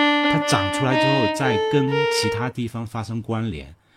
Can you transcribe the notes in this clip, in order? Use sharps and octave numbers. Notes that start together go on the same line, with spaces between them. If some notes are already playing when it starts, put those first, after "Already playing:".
Already playing: D4
D4
D#4
A4
A#4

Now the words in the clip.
它长出来之后再跟其他地方发生关联，